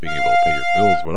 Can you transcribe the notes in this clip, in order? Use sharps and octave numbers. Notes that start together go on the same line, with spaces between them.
F5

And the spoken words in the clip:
being able to pay your bills. What